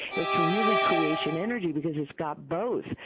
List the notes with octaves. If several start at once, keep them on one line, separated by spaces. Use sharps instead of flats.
G4 D#5 E5 G5 G#5 D6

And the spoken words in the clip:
it's really creation energy because it's got both.